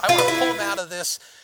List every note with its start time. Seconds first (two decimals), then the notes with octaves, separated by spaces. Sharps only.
0.09 F4
0.18 B4
0.28 E4